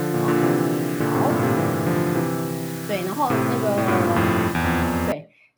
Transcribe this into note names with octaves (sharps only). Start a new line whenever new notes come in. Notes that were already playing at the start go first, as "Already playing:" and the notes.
Already playing: D3 F3
A#2 D3
A#2 D3
C3 E3
A#2 D3
A2 C3
G2 A#2
A#2
A2 C3
C3 E3
D3 F3
C3 E3
A2 C3
A2
G2 A#2
G2
F2 A2
E2
F2
E2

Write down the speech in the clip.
好，好。对，然后那个，对，